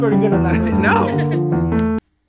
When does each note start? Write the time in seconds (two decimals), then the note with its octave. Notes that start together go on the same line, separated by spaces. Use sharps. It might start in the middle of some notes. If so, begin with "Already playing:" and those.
Already playing: C#3
0.12 G3
0.32 E2
0.52 A3
0.72 G2
0.93 A#3
1.12 D3
1.33 F3
1.52 E2
1.72 A3